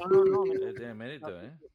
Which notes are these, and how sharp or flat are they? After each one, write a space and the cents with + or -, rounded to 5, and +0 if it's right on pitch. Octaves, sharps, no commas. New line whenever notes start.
G4 -40